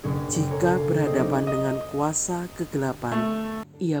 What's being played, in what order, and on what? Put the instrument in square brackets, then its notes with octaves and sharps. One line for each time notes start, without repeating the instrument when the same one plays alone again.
[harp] F#1 B2 C#4 D4 G#4
F#1 G5
D4 A4 C#5 G#5 A#5
F5 A5
C4 D4 G#4 D#5
B1 D#4 G4 D6
[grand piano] D#5
A3